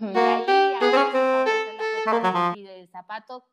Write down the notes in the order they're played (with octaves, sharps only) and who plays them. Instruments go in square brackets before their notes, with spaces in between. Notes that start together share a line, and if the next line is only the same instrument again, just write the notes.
[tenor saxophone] A#3 [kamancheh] F#4
[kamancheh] G4
[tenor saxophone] B3 [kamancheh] G#4
[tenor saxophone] C4
C#4
C4
[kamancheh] A4
A4
[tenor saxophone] A3
A#3
F#3
F3